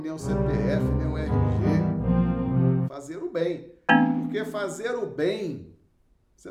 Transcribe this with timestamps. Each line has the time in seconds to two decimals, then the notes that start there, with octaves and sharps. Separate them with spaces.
0.20 B1 C#3 G3
0.78 C#2 C3
1.26 D#2 G#2 C3 D#3 G#3 B3
1.60 D#3 E3 G3 B3
1.98 B1 F3 A#3 C4
2.48 C3 F3
3.89 E3 A3 B3 C4 D4